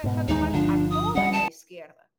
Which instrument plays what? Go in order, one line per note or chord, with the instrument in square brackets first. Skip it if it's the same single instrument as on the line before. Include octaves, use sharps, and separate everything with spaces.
[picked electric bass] G#2 B2
[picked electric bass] D#2 E3 G#3 [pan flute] D#4
[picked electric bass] G1 D3 F3 [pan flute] D4
[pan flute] D#6
[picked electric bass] G3 C#4 [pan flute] F#5
[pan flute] A5